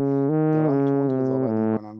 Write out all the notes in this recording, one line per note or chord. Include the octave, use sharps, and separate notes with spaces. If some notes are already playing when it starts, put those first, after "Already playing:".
Already playing: C#3
D#3
C#3
C3
A2